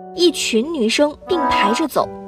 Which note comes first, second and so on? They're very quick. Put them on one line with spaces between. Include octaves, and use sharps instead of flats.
B3 C#4 E4 D#4